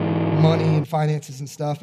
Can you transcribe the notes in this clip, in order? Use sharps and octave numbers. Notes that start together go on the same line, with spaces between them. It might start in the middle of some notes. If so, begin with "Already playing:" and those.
Already playing: G#2 E3 G#3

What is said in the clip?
money and finances and stuff.